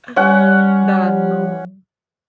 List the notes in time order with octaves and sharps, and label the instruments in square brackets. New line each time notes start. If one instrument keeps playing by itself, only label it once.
[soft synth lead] G3 [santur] C#4 F#5